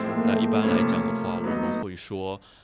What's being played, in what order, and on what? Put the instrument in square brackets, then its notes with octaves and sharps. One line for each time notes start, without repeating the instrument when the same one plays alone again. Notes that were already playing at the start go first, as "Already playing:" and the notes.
Already playing: [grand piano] A2 F3 G#3 C4 E4 [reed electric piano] A3
[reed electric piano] A#3
A3
[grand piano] C3 F3 A#3 C#4
F#3 B3 D#4